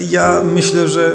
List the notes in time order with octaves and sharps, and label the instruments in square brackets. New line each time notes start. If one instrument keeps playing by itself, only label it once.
[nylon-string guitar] C#4 F4 G#4 [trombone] G4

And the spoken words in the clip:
ja myślę, że